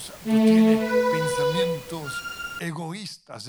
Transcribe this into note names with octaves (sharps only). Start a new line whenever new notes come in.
A3
B4
F6